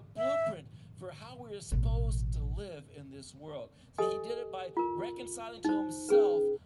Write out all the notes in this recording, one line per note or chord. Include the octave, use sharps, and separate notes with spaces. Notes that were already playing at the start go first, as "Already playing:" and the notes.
E5
A1 B2
G4 A4 D#5 G#5 D#6
F4 A#4
D#4 C5
C#4 G#4 B4